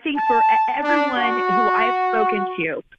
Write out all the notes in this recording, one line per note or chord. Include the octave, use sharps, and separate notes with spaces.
A5
D4
F#4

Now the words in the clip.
think for everyone who I've spoken to